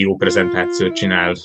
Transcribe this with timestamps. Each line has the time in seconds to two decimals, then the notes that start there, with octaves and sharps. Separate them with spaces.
0.21 F4
0.57 F4
0.91 E4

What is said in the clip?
jó prezentációt csinál,